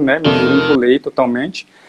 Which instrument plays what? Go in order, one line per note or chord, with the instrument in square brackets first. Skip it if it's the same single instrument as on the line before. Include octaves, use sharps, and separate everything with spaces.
[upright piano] F2 C3 F3 A3 D4 [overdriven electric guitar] D#3